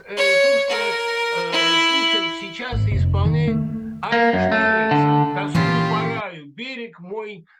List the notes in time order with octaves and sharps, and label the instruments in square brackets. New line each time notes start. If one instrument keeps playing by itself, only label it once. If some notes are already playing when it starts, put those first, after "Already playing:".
[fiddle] C#5
A#4
E4
[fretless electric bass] G#1
F1
D#3
A3
[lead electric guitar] A#3
F#2
A3
D3
[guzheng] A#2 C#4 [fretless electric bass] E3 [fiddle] F4 G4